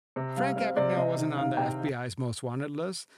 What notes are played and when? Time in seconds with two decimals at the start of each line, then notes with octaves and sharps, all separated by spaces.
0.16 C3
0.37 G3 F5
0.56 C4 F5
0.77 C3 D5
0.97 C3 D#5
1.17 D#3
1.37 D#3 F5
1.57 C3 G5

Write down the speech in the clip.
Frank Abagnale wasn't on the FBI's most wanted list.